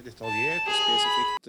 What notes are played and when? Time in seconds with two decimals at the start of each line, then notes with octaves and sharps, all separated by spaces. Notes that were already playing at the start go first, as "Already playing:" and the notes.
0.25 A5
0.67 G#4
1.05 B5